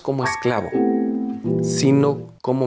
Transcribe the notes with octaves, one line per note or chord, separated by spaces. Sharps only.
A5 C#6 D6 G#6 A#6 C#7
A3 B3 C4 E4 G4 A4
A#2 E3 G3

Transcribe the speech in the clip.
como esclavo, sino como